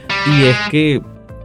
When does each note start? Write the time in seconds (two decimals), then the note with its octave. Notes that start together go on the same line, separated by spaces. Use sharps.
0.10 G3
0.32 G3
0.43 G#3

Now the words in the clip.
y es que